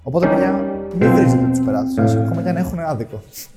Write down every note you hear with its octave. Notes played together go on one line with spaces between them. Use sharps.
G3 C#4 D#4 A#4
B2 F3 C4
A2 F5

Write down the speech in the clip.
Οπότε, παιδιά, μην βρίζετε τους πελάτες σας, ακόμα και αν έχουν άδικο.